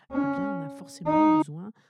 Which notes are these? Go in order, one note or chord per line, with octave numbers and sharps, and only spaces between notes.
C#4
D#4